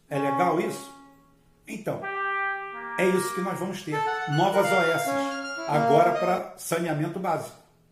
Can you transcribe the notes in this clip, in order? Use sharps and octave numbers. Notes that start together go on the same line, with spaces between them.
C#4
G4
A#3
A4
F#5
F#6
A#4
F5
C#4
F6
F6
E4
A#3
D#5